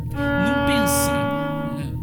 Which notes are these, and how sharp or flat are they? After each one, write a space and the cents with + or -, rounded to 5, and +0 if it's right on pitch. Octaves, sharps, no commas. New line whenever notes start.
A#3 +15 C#4 +40